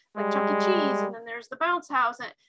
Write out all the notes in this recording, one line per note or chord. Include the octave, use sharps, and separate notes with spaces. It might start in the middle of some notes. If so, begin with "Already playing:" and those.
G3 G#3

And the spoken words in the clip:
like Chuck E. Cheese and then there's the bounce house and